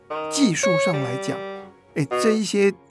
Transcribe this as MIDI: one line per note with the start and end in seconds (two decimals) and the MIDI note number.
0.10 0.48 51
0.63 0.91 73
0.93 1.69 55
2.11 2.32 47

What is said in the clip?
技术上来讲，诶，这一些